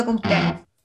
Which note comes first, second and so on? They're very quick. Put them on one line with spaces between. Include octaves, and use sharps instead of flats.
G2 F3 E2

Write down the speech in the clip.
de cumpleaños.